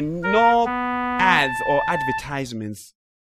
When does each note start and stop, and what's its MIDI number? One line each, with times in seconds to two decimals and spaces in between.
0.23 0.50 70
0.65 1.37 59
1.38 2.18 81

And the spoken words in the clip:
no ads or advertisements